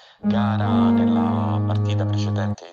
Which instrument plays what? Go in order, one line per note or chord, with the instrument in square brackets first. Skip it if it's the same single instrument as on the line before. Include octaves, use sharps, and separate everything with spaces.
[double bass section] G#2 G#3
A#3